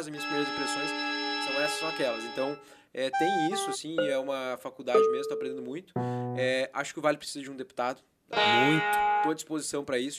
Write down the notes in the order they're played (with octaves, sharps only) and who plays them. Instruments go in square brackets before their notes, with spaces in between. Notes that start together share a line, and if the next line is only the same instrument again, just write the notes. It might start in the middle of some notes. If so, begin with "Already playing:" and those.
[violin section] D4 G#4 E6 G#6
[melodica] G5
G4
[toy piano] C5
A4
[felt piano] B2
[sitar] G#3 A#3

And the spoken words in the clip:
as minhas primeiras impressões são essas, são aquelas. Então, é, tem isso, assim, é uma faculdade mesmo, estou aprendendo muito. É, acho que o Vale precisa de um deputado. Tá? Muito. Estou à disposição para isso.